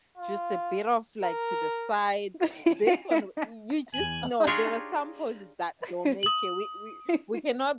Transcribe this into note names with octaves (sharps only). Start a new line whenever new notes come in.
F4
A#4
E2 E3 G#5 F#7
D4 D#4 F4 G4 G#4 C#5
D#6 F#7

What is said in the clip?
just a bit of like to the side. This one you just know there are some poses that don't make it. We we, we cannot